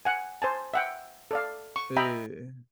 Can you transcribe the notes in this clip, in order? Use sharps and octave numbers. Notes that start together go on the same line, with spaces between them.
F#5 G#5
C5 G#5 A5
E5 F#5 G5
A4 D5 F5
C#6
D#5 E5 G5 A#5 B5